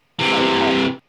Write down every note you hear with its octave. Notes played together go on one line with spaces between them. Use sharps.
C3 E3